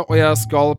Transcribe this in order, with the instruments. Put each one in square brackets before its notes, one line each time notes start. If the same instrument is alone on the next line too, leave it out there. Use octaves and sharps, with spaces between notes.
[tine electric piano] A2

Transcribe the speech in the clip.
og jeg skal